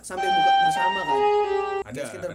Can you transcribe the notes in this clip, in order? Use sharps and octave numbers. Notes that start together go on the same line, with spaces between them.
G5
A#5
G#4
G4